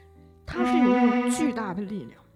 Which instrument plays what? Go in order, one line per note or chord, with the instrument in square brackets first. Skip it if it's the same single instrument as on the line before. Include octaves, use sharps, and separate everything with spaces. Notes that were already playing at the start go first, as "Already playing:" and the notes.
[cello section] B3